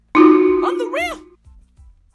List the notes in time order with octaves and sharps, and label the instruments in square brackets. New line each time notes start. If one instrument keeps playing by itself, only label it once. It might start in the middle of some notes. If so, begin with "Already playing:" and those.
[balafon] D#4 F4 F#4